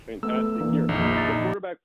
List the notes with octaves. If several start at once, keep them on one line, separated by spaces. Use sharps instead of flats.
A3 B3 A4 E6
E3 A#3 D4
A#1 F2 D#3 D#4
D#5 A6